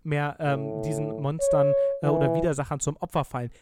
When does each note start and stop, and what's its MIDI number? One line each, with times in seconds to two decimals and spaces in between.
0.45 1.22 45
1.40 1.95 73
2.03 2.43 52